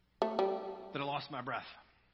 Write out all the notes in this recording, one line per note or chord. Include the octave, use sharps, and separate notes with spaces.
A3
G3